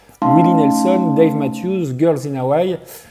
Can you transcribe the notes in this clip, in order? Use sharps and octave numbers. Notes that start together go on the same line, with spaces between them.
A3 C#4 D#4 F5 A5 C6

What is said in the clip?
Willie Nelson, Dave Matthews, Girls in Hawaii,